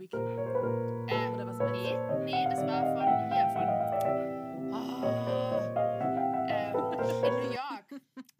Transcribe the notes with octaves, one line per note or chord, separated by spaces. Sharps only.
A#2 A#4 C5
C#5
C5
B4
A#2 A#4 C5
A#2 A4 B4
A#2 B4 C#5
C5 D5
C3 D#3 C#5 D#5
F#5
F5
C3 D#3 D5 E5
F#5
D#5 F5
G5
A2 E3 E5 F#5
F5 G5
A2 E3 E5 F#5
D#5 F5
D#5 F5
D5 E5
C3 E3 D5 E5
C3 E3
A#2 C#5 D#5
C5 D5
A#2 C#5 D#5
D#5 F5
C3 E3 E5 F#5
F5 G5
E5 F#5
C3 E3 D#5 F5
A4 B4
A#2 A#4 C5
B4 C#5